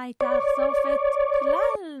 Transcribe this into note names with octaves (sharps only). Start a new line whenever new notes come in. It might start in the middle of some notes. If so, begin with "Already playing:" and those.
C#5 D5